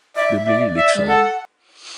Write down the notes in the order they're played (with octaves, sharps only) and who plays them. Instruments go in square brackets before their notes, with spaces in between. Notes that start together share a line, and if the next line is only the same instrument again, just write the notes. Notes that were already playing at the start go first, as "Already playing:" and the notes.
[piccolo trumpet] D5 [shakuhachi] E5
[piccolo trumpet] D5
[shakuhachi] E5
D5
[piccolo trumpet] E5
[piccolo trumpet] A4 [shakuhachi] F#5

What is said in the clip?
Det blir liksom...